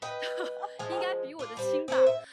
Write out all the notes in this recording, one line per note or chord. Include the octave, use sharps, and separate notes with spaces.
B4 D#5 G5
F3 G#3
D4 F4
G3 C4
C4 C#4 A#4 C5
E5